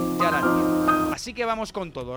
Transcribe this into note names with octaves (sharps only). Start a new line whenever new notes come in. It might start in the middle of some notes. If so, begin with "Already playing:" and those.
Already playing: F3 C4 D#4 D6
C6 D#6
G6
F3 C4 D#4 D6 F6
D#6 G6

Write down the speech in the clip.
ya la tiene. Así que vamos con todo.